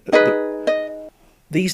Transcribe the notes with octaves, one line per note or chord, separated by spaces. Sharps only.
D#4 G#4 B4 D#5
D#5